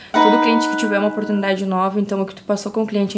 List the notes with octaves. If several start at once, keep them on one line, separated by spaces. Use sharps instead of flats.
D#4 B4 F#5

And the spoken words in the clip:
Todo cliente que tiver uma oportunidade nova, então o que tu passou com o cliente